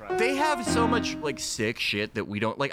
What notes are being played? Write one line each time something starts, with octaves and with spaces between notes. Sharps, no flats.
F#4
F4
F2 C3 F3 D#4